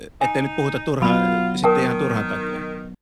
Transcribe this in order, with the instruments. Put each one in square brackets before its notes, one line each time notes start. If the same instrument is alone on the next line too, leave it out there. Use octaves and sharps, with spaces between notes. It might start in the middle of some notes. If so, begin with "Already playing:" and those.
[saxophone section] D#4 [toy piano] G#5
[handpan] F#3 B3 [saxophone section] F4 [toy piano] B5
[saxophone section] D#3 [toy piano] A#4 G5 A5